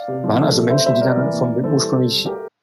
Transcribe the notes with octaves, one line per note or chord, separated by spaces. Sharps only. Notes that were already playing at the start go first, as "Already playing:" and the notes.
Already playing: D5 F5
C3
F3
A3
C3
C3 C5 E5
G3 C5 E5
C3 A#4 D5
E3
A#2
A#2
E3 A4 C5
G3
C3
G3
A3 G4 A#4